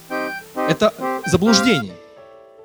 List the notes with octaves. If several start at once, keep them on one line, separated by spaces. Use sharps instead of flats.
C4 D#4 G4 G5
C4 D#4 G4
C4 G4
G5
C4 G4 F5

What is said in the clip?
Это заблуждение.